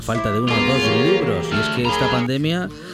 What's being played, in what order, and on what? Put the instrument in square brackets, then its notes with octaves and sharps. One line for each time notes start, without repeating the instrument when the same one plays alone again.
[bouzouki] E4 C5 [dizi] D6
[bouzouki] F#3 G#4 [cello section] A#3 B3 [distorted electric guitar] F4
[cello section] E3 A#3 G4 [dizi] C#5
[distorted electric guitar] D3 A3 [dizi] F6
[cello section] A#3 G#4 [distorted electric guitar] C#5 A#5 [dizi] B5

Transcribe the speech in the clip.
falta de uno dos libros y es que esta pandemia